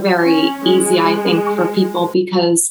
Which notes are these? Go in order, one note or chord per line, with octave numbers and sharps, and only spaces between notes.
C#4
G#3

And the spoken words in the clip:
very easy, I think, for people because